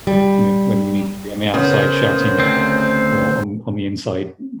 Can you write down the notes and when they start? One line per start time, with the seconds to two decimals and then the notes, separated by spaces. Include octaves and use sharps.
0.07 G3
1.54 C#3 B3 A#4 C5
2.38 D2 C4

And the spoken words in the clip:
you know whether you need to be on the outside shouting or on, on the inside